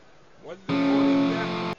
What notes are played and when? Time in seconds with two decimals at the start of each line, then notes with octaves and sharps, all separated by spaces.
0.70 F3 A3 C#4